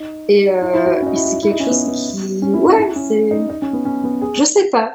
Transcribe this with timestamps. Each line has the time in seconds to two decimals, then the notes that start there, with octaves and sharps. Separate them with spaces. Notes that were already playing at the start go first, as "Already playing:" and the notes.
Already playing: D#4
0.62 E4
0.73 E4
0.86 F#4
0.98 E4
1.02 C#4
1.06 D#4
1.16 E4
1.25 F#4
1.43 E4
1.51 D#4
1.60 C#4
1.70 B3
1.87 B3
2.42 C#4
2.53 E4
2.65 E4
2.78 E4
2.96 C#4
3.31 D#4
3.50 D#4
3.62 C#4
3.73 B3
3.85 C#4
4.04 B3
4.21 G#4